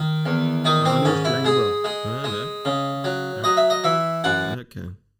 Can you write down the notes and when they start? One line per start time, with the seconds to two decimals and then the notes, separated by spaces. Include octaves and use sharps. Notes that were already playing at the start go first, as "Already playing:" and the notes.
Already playing: D#3
0.26 E2
0.65 D#3 D#4
0.85 C4
1.05 G#2 C#4
1.25 E4
1.44 G#3 G#4
1.84 G#3
2.24 G#3
2.65 C#3
3.04 F#3
3.44 F#3 D#5
3.57 E5
3.70 D#5
3.84 E3 E5
4.24 F#2 F#5